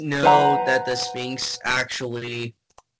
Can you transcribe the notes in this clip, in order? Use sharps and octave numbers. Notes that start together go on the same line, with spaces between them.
B4 C5 F#5 A#5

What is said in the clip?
know that the Sphinx actually